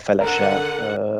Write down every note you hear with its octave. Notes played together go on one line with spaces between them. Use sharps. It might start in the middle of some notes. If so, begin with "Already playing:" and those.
D3 A#4 F#5